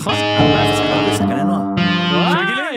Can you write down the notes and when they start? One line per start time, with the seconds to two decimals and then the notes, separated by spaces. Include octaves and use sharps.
0.09 D#4 G#4
0.38 A#1 D3 A3
1.20 G2
1.77 F3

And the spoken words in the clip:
נכון לשחק. 4-0 צריך להביא שחקני נוער. וואי.